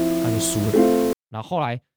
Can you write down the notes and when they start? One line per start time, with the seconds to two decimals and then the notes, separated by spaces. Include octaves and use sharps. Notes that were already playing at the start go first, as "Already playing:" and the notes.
Already playing: F3 C4 E4
0.74 A3 C4 F4